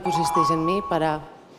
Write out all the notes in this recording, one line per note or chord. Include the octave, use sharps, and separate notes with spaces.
G#5
B5
D#6
C#6